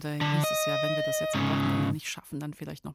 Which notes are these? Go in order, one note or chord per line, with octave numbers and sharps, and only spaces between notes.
D3
D#5
G#2 C#3